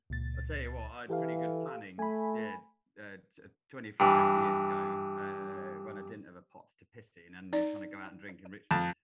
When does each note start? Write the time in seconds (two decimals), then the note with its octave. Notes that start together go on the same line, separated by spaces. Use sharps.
0.10 C#2 A#2 A6
1.09 E3 G4 A4 F5
1.99 A3 G#5 B5
4.00 G2 E3
7.53 D#4 D5
8.71 F2 A5